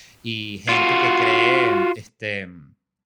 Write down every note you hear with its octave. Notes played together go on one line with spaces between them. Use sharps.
F4 F#4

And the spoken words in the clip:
y gente que cree, este